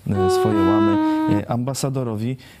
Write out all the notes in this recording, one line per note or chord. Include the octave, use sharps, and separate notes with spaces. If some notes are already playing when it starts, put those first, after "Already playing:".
F#4
E4
D#4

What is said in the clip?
swoje łamy ambasadorowi